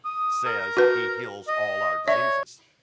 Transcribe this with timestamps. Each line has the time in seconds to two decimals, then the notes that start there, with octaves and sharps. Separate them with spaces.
0.05 D#6
0.45 A#4
0.77 F#4 B4
1.48 D#5
2.08 C#5 D5 E5